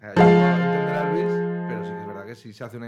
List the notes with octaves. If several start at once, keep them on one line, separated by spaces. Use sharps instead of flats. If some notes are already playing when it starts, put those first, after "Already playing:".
F3 G#3 F5